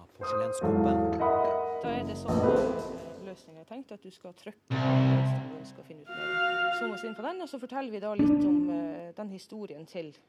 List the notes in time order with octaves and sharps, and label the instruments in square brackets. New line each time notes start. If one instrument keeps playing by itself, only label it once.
[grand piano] C5 D#6
E2 G#2 F#3 A4 F5
A#4 D#5 E5 F#5 B5 D#6
F#1
D1 A#1 B3 D#5
C4 G4 A4 B4
[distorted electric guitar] C2
[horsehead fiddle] F#4 F5
[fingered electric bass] D4